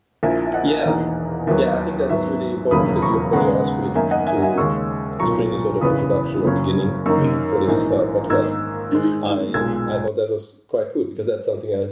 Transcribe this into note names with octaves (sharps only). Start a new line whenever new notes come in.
A#1 A#2 A#3 E4 E5 G#5
E5
D#5 F#5
E1 E2 D#3 A#3 D#4
D#2 D#3 F#3 B3 E5
G#2 F#3 B3 E5
E1 D#2 C#3 F#3 A#3 B5 D#6
A#5 C#6
D#2 C#3 G#3 B3 F#5 A#5
F#2 D#3 A#3 D#4 E5 G#5
D#5 F#5
E5 G#5
E5 G#5
D#2 C#3 G#3 C#4 C#6 E6
B1 A#2 F#3 A#5 C#6
F#1 E2 C#3 E3 B3 B5 D#6
F#1 F#2 C#3 F#3 C#4
F#2 D#3 A#3 D#4 C#6 E6
A#1 G#2 E3 A#3 D#4
G#2 D#3 A#3 D#4 E6 G#6
G#2 D#3 G#3
B1 A#2 G#3 E6 G#6